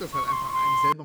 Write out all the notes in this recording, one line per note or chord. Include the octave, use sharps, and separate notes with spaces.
C#6
C#6
C6
C6